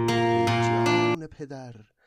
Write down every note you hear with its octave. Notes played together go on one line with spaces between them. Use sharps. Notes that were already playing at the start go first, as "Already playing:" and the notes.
Already playing: A#2
A#3
A#2
D4